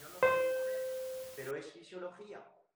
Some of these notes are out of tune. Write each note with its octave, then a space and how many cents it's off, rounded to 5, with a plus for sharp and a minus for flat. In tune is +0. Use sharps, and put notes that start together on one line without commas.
C5 -15